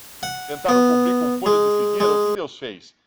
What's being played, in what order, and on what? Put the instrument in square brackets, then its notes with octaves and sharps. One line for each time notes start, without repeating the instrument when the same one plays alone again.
[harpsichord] F#5
B3
G#3
G#3